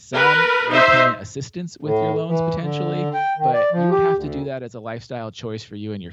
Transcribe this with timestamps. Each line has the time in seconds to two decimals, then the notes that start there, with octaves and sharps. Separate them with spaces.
0.13 A#4 B4
0.69 D#4 C5 E5
1.83 A2
2.27 E3
2.61 D3
3.14 G5
3.37 D#3
3.54 D5
3.72 F3
3.91 G4
4.14 D2